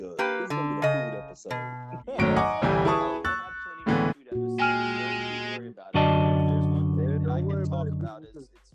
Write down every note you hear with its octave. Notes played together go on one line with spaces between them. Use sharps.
A#3 G4 B4
D3
C#3 D#5
B2
G#1 F#2 A2 F#3 D7
D#5 F#5 G#5 A#5 C#6 D6
G1 C2 E3 G3 G4 G#5
E4 G#4 B4 A5 C#6 D#6
C#6 E6 F#6 A6
C#2 A2 D3 E3 A3 B3
A#2 F#4
G#3 G5 G#5 F6
F#2 D3 F#4 D5 D#5 A5